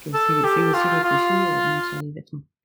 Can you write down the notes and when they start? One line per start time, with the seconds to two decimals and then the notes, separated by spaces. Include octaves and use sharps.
0.14 A4
0.44 G4
0.74 F4
1.04 F4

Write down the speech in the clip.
que c'est aussi réfléchi, euh, même sur les vêtements.